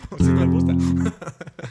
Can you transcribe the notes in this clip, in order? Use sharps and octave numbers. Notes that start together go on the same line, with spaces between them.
F2 C3